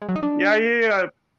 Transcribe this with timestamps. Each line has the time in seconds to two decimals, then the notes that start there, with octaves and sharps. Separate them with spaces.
0.02 G#3
0.09 F#3
0.16 D#4
0.23 D4